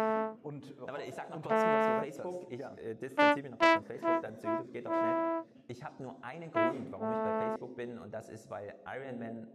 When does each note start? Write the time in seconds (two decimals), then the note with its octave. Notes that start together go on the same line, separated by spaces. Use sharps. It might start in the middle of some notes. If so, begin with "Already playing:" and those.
Already playing: A3
1.50 A3
3.18 D4
3.61 E4
4.04 E4
4.45 E4
4.88 E4
6.56 E4
6.99 A3